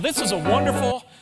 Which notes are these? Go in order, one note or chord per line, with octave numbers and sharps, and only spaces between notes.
B3 D4 A4 D5
G2 C#4 F#4 B4 D5
D4 A4 C#5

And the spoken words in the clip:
this is a wonderful